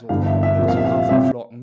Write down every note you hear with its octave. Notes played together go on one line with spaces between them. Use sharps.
G1 G2 E3 F5
E5
E5
C2 A#2 F3 C4
F5
E5
F5
C3 G3 C#4 E5